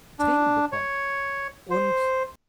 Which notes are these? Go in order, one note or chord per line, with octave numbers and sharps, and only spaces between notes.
D4
C#5
C5